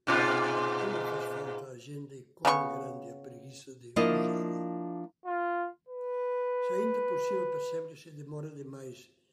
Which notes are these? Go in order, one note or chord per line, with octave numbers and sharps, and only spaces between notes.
G#2 B2 F4
C#3 B3 F#4 C#6
F3 A#3 D4 E4 D#5
F4
B4